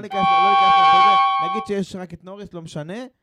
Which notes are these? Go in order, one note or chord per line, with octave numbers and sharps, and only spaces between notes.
G5 C#6